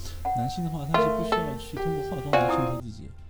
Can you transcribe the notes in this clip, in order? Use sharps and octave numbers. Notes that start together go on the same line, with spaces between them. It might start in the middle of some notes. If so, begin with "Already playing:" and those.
F#5
A3 F4 A#4 G5
A4
G4
C4 F4 F#4 D5 G#5
E4 G5 D#6